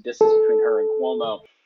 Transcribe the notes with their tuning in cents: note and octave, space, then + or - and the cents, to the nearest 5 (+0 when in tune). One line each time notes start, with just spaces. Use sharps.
A4 -15